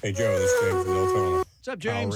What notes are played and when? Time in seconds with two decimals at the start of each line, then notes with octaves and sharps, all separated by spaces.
0.16 C#5
0.37 B4
0.57 A#4
0.72 F#4
0.86 F#4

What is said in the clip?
Hey Joe, this is James in Deltona. What's up, James?